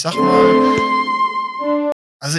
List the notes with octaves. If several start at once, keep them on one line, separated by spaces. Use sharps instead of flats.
D3 A3 C4 C6
D4